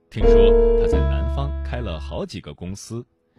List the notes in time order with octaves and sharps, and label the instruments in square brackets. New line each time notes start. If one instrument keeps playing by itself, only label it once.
[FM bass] D1 [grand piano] A3 A#3 E4
[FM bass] C#2 [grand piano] E4